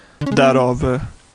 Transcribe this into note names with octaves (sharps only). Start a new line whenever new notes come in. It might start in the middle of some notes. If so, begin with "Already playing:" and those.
D3
C#4
G#3
B3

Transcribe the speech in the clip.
Därav eh,